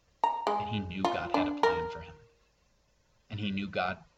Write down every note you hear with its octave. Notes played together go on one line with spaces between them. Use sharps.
A#5
G#3
F4
D4
A#4